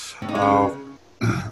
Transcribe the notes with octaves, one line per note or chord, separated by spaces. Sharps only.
A2
D#4
G#3
C#3